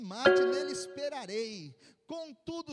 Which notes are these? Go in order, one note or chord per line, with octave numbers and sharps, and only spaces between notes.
F#4 C#5 F6